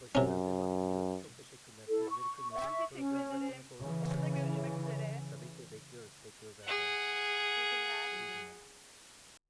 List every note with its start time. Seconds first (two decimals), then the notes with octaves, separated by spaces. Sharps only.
0.15 F#2 C3 C#4
1.88 E4 A4
2.11 C#6
2.53 E5 C#6
2.96 C#4
3.80 C#3 E3
6.65 G#4 F#5